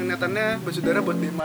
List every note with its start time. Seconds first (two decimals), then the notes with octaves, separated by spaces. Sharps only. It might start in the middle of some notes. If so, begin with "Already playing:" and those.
Already playing: A2 C4
0.15 A3
0.38 F#3
0.61 D#3
0.84 A3 C#4
1.06 F3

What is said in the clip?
niatannya Basudara buat Dema